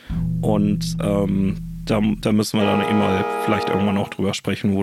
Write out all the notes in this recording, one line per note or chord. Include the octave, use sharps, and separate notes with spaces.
D#1 E3
G3 A#3 E4 G#4